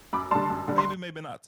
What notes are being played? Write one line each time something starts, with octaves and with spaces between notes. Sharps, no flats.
F#2 B5 D6
D3 G3 A5 C6
F#2
D3 G3
C6